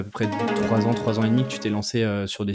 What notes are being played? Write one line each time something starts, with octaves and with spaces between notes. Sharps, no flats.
D#4
C#4
A#3
G#3
G#3
D#4
G#3
F#3
G#3
C#4
C#4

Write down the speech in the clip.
à peu près 3 ans, 3 ans et demi que tu t'es lancé sur des